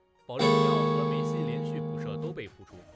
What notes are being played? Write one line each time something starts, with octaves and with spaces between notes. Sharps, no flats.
D#2 G#3 E4 A4 C#5